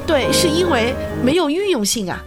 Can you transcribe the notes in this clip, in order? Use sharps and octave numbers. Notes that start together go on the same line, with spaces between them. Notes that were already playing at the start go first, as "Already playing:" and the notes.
Already playing: F1 C#5
F2 D#3 G#3 C5
F1 C#5
D#5
D#3 G#3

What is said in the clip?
对，是因为没有运用性啊。